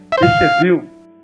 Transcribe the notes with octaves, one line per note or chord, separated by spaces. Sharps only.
E5
C5
F5